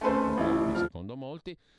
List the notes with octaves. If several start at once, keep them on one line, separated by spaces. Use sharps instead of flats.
A3 C4 C#4 A4 B4 C5
A1 E4
F1
F3 F6